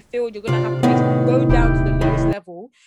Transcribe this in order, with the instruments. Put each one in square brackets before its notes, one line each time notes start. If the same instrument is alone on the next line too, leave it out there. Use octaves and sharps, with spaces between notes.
[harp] C3 [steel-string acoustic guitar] F4 D5
[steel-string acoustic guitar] A2 D#3 [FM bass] B3
[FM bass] D#1 [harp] E4 G4
[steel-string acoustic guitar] A2 D#3 E3